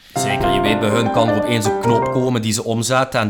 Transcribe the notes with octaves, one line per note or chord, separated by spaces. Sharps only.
C3 F5
G5
C3 F4 F5
D4
G3 C4 C5
G5
D4 F5
D4 D5
D4
G3 G4 G5
A#4 A#5
C3
C5 C6